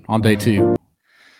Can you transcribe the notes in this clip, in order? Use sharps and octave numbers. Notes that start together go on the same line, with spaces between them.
G#2
F3 A#3 D4 F4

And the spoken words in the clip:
on day two?